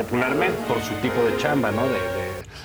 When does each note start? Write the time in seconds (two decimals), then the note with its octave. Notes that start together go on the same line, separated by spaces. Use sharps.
0.24 A3 A#3 E4 F#4 G#4 F5
0.62 D4 D#4 D#5 F#5 C6
1.01 A#3 C4 F4 G#4 A#4
1.68 A#4 C5 C#5 G5